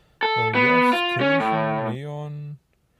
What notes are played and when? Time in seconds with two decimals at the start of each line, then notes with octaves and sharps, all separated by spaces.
0.23 A4
0.55 B3
0.93 F4
1.21 C#4
1.40 A2